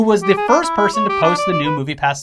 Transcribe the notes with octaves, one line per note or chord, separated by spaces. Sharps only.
G4
G#4
D4
E4
E4
C#5
G4
D4
D5
D5
B4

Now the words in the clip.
was the first person to post the new MoviePass